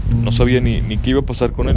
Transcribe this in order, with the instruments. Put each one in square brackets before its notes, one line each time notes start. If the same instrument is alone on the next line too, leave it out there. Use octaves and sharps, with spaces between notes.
[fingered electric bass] A#2